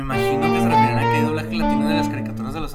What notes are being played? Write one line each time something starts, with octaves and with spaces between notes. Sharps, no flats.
A#2 G4
G4
A4
A#4
A2
D4
D4